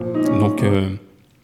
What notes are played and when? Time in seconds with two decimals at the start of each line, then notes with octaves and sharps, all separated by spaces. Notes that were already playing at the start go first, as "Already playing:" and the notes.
Already playing: A#2 F3
0.14 D#4
0.25 C#4
0.57 C3 D#3